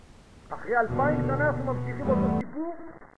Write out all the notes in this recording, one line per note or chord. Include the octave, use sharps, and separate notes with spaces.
D#2 B2 D3
B2
E2 G2 G3 A3 B3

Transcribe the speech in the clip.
אחרי אלפיים שנה אנחנו ממשיכים אותו סיפור.